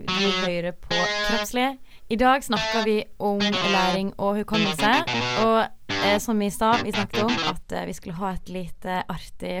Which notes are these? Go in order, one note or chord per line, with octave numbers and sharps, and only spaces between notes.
F#3
G3
F#3
G#3
A3
G#3
F#3
F3
E3
D#3
C#3
C3
B2
A#2
B2
G2
G2
A2
A#2
A2
E3
D#3